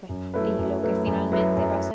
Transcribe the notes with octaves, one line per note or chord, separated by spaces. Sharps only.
F#2
F#3 A3 E4 B4
F#2
F#3 A3 E4 B4
F#2
F#3 A3 E4 B4
F#2